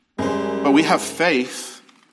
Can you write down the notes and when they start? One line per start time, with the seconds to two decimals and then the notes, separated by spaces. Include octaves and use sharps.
0.19 F#2 G3 G#3 C5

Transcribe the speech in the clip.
but we have faith